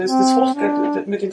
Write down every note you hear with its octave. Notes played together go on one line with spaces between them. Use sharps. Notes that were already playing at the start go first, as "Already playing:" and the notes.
C4
D4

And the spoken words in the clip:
des Fruchtge mit dem